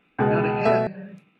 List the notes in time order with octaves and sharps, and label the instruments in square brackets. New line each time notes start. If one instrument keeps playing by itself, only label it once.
[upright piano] C#2 B2 G#3
B2 A3 E5